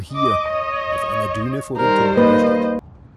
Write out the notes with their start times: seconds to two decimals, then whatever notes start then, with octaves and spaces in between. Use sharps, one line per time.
0.15 D#5 D6
0.50 C#5
1.77 D#3 G3 A#4 C5
2.17 A#3 B4 D#5